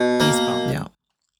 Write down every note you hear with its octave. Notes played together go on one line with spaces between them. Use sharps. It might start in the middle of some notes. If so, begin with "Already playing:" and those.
Already playing: B2
A#3